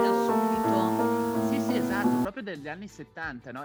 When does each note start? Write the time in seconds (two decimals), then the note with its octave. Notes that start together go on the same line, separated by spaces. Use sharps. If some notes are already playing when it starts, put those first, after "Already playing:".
Already playing: A#3 G4
0.29 A3
0.64 A2
0.99 A#3
1.34 A2
1.69 B3
2.04 B2